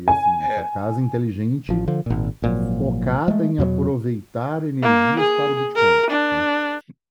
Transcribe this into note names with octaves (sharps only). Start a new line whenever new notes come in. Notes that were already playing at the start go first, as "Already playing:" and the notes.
G#5
A1 F3
D3 F3
G#1 A#2
G#1 A#2 F3 F#3
G#3 A3
E2 B2 F#3
A#3
G#4
A#4
D4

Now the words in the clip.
E assim, É, casa inteligente focada em aproveitar energias para o Bitcoin, né?